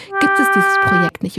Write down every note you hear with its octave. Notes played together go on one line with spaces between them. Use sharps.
G4